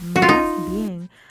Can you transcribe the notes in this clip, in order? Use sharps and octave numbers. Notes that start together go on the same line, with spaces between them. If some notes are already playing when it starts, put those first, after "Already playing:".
F#4
F4
D#4